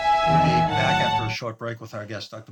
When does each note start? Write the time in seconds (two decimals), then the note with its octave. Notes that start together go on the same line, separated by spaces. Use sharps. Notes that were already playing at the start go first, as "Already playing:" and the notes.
Already playing: E5 G#5
0.24 E2 D#3 F#3
0.69 A2 F#3 F#5 A5